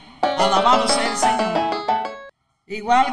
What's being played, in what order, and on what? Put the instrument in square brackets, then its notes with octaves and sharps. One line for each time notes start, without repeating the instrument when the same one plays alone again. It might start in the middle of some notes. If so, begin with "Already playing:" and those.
[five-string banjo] C#4 [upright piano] D5 F#5
[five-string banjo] G#4 [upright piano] C#5 E5
[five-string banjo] A3 [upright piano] D5
[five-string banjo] A3 [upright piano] C#5
[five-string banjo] C#4 [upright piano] D5
[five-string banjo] G#4
[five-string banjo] A3 [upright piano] F#5 A5
[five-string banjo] A3
[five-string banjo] E4 [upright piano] E5 G#5
[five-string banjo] G#4
[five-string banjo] A3 [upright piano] F#5 A5
[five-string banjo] C#5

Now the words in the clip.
Alabado sea el Señor. Igual